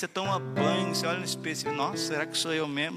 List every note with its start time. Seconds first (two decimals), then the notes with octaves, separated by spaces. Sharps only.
0.25 C3
0.56 G3 E4 F4
1.66 A4
1.93 E3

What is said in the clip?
você toma banho, você olha no espelho e diz, nossa, será que sou eu mesmo?